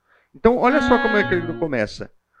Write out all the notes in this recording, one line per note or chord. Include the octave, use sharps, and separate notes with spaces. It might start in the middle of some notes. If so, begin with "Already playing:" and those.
B3 C#4
A#2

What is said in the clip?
Então, olha só como é que ele começa.